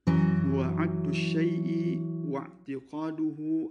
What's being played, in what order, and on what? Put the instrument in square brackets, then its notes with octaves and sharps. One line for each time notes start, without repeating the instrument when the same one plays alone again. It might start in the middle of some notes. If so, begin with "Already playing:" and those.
[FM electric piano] F#2 [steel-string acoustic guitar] E3 F#3